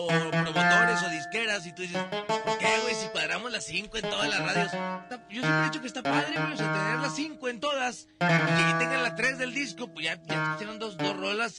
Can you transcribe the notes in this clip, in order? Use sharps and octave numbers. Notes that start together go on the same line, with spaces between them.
E3
E3
F3
F#3
G#3
A3
A3
A3
G#3
D3
D#3
F3
F#3
D#3
C#3
D3
D#3
D#3
F3
E3
D#3
E3
D#3
D3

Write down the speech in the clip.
o promotores o disqueras, y tú dices, ¿por qué, güey, si cuadramos las 5 en todas las radios? Está- yo siempre he dicho que está padre, güey, o sea, tener las 5 en todas, y que aquí tengan la 3 del disco, pues ya, ya escucharon dos, dos rolas,